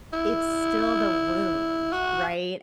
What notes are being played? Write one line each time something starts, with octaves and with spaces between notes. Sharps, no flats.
E4
F#4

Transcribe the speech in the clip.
it's still the wound, right?